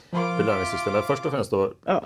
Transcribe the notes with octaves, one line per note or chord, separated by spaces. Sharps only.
F3 F4 A#4 D6
E5 C6 B6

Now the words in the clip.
belöningssystemen. Först och främst då ja.